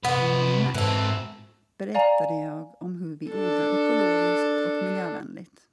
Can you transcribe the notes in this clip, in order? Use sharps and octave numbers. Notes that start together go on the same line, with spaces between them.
C3 B3 B4
G#2 E3 C4 A4
D5 F5 G#5 A#5
D4 A4